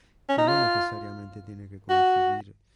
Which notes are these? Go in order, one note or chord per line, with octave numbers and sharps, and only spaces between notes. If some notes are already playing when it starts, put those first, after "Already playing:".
C#4
D#4
F4
F#4